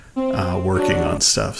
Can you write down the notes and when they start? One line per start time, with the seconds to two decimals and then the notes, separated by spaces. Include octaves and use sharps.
0.16 C4
0.74 F#3 D4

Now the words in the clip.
uh, working on stuff.